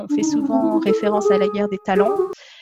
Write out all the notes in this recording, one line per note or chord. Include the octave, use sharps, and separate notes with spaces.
D4
D#4
D4
C#4
C4
E4
E4
A4
G#4
G4
G#4
G#4
G4
F#4